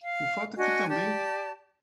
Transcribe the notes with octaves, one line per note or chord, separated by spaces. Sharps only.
F5
D4 F#4 D#5 G#5
G4 D5 A5